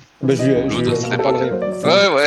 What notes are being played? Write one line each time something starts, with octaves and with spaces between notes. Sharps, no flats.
E3
E3 D#5
C#2
E3
B2
A#3
A#3 A4
A4
A#3 A#4
F#3 C5
D5
F#3
D5
F#3 D5